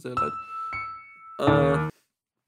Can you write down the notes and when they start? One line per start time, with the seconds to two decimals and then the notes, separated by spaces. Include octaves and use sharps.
0.17 E6
0.73 C#7
1.47 D#2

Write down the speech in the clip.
sehr leid. Äh,